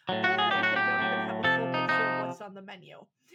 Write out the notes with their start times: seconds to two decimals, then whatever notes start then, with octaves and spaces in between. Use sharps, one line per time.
0.09 A2 F#3
0.24 F#4
0.38 G#4
0.51 A2 F#3 G4
0.63 F#4
0.76 G4
0.99 A2 F#3
1.44 C3 F3 A4
1.74 D#4
1.89 C3 F3 D#4